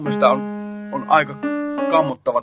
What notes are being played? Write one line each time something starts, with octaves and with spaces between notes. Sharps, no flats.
G#3
D4
C#4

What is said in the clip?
mielestä on, on aika kammottava